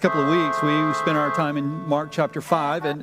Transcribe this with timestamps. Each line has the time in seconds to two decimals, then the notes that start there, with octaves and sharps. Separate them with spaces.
0.04 A3 G#4 C5 E5
1.47 A3
2.47 A#3 B5
2.80 D4 F#4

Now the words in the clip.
couple of weeks, we spent our time in Mark chapter 5. And,